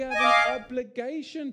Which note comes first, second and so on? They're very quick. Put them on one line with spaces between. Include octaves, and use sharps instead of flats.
G#5 D#5 D6 F5